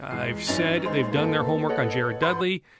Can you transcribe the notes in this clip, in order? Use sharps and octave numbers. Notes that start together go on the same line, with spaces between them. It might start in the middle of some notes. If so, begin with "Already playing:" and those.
E2 G#3 C7
F#2 B3 C#4 D#4 A6 F7
G#3 D#4 G#4 C5
A#3 B3 A4
A4 B4 C#5 D#5 F#5
B4 F#5 B5 C6 G6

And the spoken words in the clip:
I've said they've done their homework on Jared Dudley.